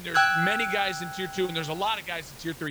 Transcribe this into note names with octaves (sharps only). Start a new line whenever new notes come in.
G5 E6 F#6 G#6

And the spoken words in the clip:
There's many guys in tier two, and there's a lot of guys in tier three.